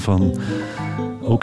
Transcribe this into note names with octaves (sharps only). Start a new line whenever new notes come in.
G#2 B2 G3 B3 G4 C5
A2 D#4 B4
C5 F5 B5 F#6 B6
G#2 D#3 F#5 A5 D6 C#7
B3 A4
C4 B4 C#5 D5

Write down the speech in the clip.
Van ook